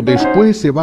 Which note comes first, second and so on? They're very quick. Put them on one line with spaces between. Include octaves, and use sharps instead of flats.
C#4 C#5 F#5 D#4 C5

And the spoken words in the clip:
después se va